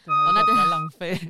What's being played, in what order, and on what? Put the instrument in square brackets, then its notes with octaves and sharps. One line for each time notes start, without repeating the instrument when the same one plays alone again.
[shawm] D#6